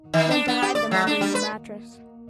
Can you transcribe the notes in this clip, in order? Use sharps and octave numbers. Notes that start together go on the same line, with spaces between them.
D#3
D4
B3
G4
D5
F#3
D4
G3
B4